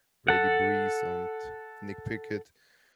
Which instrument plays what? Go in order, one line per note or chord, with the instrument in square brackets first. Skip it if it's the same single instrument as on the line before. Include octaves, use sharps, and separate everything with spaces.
[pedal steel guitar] A4 F#5